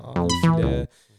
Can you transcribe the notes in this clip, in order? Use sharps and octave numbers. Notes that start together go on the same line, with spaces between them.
F2
B5
E3
C#2